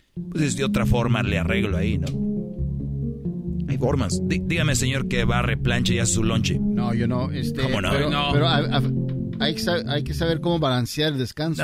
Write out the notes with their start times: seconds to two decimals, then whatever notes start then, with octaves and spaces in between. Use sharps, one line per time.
0.17 F3
0.38 C#4
0.61 G#3
0.82 C3
1.04 B2
1.26 E2
1.48 G3
1.70 E2
1.93 C#3
2.14 G#3
2.37 F3
2.58 C#2
2.80 C#3
3.02 A#3
3.25 F3
3.47 D2
3.68 C#3
3.90 F2
4.12 F#3
4.34 F2
4.57 B2
4.79 A3
5.01 F#3
5.22 C2
5.45 C#3
5.67 F#2
5.88 F3
6.11 F#2
6.32 C#3
6.54 G#3
6.76 F3
6.99 F#2
7.20 D3
7.42 A#3
7.65 F#3
7.86 D2
8.08 F3
8.31 C3
8.53 A3
8.75 C3
8.97 F3
9.19 A2
9.40 A3
9.62 A2
9.85 C3
10.06 D2
10.29 F3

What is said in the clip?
pues es de otra forma le arreglo ahí, ¿no? Hay formas. dígame, señor, que barre, plancha y hace su lonche. No, yo no. Este, ¿Cómo no? Pero, hay, que saber, cómo balancear el descanso.